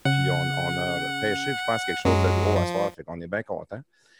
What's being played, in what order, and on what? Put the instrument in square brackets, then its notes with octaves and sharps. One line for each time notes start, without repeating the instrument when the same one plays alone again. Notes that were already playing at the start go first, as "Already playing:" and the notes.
[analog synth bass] C#3 [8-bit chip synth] F#5
[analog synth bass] F#2 [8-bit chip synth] F#3 G#3
[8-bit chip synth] F3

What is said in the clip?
Puis on, on a pêché, je pense, quelque chose de gros à soir. Fait qu'on est bien content.